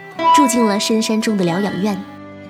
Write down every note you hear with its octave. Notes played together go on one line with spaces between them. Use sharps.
E4
C#4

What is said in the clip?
住进了深山中的疗养院，